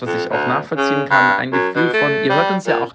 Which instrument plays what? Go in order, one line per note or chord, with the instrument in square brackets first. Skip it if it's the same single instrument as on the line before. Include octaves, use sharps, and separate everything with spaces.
[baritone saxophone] F2
D2
C#3
G2
F#2
B2
A3
G3
A#2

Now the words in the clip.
was ich auch nachvollziehen kann, ein Gefühl von, ihr hört uns ja auch